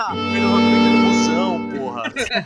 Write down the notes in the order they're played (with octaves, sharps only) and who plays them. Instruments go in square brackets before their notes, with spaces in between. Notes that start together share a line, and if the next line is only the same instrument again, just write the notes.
[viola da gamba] G2 A#3 A4